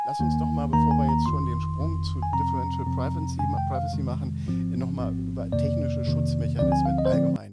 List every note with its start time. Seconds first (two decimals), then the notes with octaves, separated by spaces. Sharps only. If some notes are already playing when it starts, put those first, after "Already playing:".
Already playing: G#5
0.19 D#2 D#3 A#3
0.73 D#2 D#3 A#3 A#5
0.91 G#5
1.09 A#5
1.26 G1 F2 D#3 C6
1.80 G1 F2 D#3
2.23 G#5
2.33 F2 C3 F3 C4 A#5
2.86 F2 C3 F3 C4
3.39 F2 C3 D#3 G#3 G#5
3.57 G5
3.75 F5
3.93 F2 C3 D#3 G#3
4.46 G#1 G#2 F3 C4
4.99 G#1 G#2 F3 C4
5.52 F2 C3 D#3 A#3 D5
6.06 F2 C3 D#3 A#3
6.59 D2 D3 F3 C4 D5
6.72 G#5
6.85 F5
6.98 D#5
7.05 C5
7.12 D3 F3 C4 D5